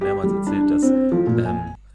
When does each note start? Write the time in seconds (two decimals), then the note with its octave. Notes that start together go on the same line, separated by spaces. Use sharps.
0.01 G4
0.23 G3
0.47 D4
0.82 C4
1.12 F3
1.27 A#2
1.45 G#5